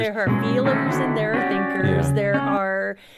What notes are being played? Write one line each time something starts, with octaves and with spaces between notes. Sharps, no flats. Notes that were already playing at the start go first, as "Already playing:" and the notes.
B2 F#3 G#3 C#4
D3 D#3 A3 C4 C#4
D3 D#3 E4 F#4
C#4 F#4 G4 D5
C#3
C#4